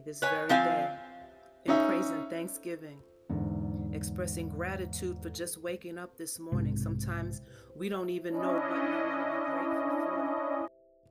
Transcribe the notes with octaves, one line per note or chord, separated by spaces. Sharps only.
B4 C#5 G#5
F3 C4 F5 G#5
C#4 D#4 E5
E2 G#2 D3
B1 G#2 C3
C#4 D4 E4 D#5